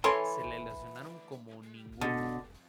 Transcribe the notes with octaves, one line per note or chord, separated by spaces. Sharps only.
E3 E4 A4 C#5 G#5 C6
B2 D3